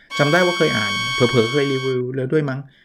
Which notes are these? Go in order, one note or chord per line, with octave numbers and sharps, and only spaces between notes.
C#6 G6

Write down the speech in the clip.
จำได้ว่าเคยอ่าน เผลอๆ เคยรีวิวแล้วด้วยมั้ง